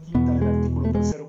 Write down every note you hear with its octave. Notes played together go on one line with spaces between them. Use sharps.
E2 B2 B3
G#3
A3
G#3